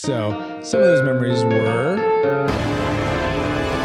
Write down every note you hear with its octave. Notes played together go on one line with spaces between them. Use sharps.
D#4
A#3
C3
A4
C#5
A#3
A4
C#3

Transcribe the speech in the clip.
So some of those memories were